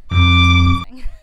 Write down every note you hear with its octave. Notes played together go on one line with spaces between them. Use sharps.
F1 F2 D6